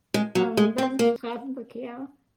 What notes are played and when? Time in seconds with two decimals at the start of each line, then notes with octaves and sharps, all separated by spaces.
0.14 G#3
0.35 F#3
0.57 G#3
0.78 C4
0.99 A#3